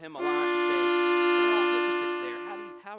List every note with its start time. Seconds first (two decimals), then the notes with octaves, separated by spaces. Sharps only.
0.20 D4 F4